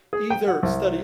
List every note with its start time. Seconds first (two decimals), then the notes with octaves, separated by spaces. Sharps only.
0.13 G#4
0.30 G5
0.48 F#5
0.63 C2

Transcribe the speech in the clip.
either study